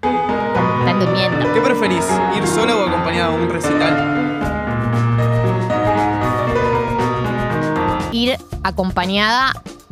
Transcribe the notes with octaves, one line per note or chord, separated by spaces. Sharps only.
B3 G#4
G#3 A#4
B2 B4
B2
F#3 D5
D5
D3 D5
B4
A#3 B4
F#2
A#4
F#3 G#4
F#4
D#3
F4
B3
F2
A#3
F3
D3 D5
D#5
F5
D3
F5
B3
G#3
A#2
A#2
A#3 D#5
F#3
G#2 D#5
G#4
G#2
B2 D#5
D5
A#3
B4
A#3 A#4
B2
G#3
D#3
F2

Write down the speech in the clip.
Están, están durmiendo. ¿Qué preferís? ¿Ir sola o acompañada a un recital? Ir acompañada